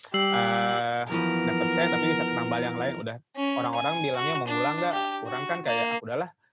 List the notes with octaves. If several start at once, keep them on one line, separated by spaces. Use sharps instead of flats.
G3 G4 E6 C7 F#7
F#2 E3 F3 B3 A#4
C#4
G#5
F#4
D4
G4
F#4
A#3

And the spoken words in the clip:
eh dapat C tapi bisa ketambal yang lain. Udah orang-orang bilangnya mau ngulang nggak? Orang kan kayak ah udahlah.